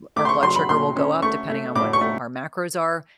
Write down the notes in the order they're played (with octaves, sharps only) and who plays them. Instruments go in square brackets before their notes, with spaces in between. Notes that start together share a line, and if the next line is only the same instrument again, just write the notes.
[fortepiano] A3 D6
C6
C#6
F#3 C6
B5
A#2 C6
C#4
A3 C#6
A3
A2 D6
C#6
A3